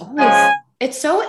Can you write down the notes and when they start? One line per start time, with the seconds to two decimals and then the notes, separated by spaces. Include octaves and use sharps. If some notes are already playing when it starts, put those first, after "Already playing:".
0.19 C#3 F3 G#3 G#5